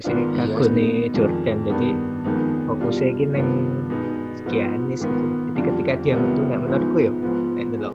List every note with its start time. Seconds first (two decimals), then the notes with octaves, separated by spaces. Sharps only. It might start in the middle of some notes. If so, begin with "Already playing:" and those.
0.04 G#2 D#3 B3 D4 F4
0.58 B2 B3 D#4
1.14 F2 D#3 G#3 D4 F4
1.70 G2 D#3 B3 D#4
2.24 F2 D#3 G#3 B3 D#4
2.80 B2 G3 D4 F4
3.35 G2 D#3 B3 F4
3.90 B2 G#3 B3 D#4
4.46 G#2 F3 B3 D#4
5.00 G#2 D#3 B3 F4
5.56 F2 D3 G3 D4 F4
6.12 C3 D#3 G3 B3 F4
6.67 G#2 F3 G#3 B3 D#4
7.22 G#2 F3 B3
7.77 G#3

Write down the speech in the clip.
si Iya kagone Jordan jadi fokusnya iki neng Giannis gitu. Jadi ketika dia metu nek menurutku yo nek delok